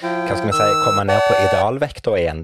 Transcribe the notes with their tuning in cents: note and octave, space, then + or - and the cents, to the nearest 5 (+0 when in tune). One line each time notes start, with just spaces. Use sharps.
F3 +25 E4 +45 G5 -5
D#3 +0 E6 +0
D5 -35 F#5 +35 A5 +0